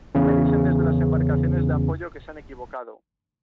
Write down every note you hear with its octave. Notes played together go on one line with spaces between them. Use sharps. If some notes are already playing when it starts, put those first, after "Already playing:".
E2 C#3 C#4